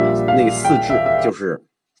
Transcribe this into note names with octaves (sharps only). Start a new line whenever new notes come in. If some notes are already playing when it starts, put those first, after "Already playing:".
Already playing: A#1 A#2 G3 D4 E5
F5
G5
E5
E5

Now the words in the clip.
那四智就是